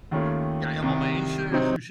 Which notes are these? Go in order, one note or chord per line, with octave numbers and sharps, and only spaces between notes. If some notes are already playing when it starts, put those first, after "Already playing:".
D#2 D#3 A3 C#4 F4
C2 C3 D#3
C3 F#3 C4 D#4